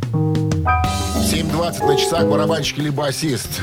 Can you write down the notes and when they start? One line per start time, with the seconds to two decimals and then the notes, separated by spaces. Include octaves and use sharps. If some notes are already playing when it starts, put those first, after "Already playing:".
0.14 D#3
0.65 F#5 B5 D#6 G6 D7
1.14 D2 G2
1.80 F#4 G4 A4 G#5
2.18 G#2 B4